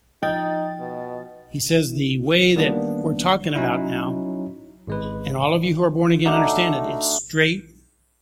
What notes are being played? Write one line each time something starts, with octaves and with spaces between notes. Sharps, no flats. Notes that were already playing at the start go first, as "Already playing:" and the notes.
F3 D#4 D#5 G5 A6
B2
D#3 G3 A#3 B3 D4
F#3 C#4 D#4 E4
G#1 G#3 B4
A3 D4 D#4 F#4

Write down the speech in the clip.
He says, The way that we're talking about now, and all of you who are born again understand it, it's straight,